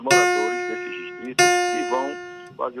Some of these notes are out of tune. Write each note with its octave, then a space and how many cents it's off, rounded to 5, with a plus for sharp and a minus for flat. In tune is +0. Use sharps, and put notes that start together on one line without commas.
F4 +45
F4 +35